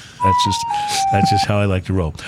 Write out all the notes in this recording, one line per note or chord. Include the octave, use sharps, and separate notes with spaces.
B5
A#5
G#5
G5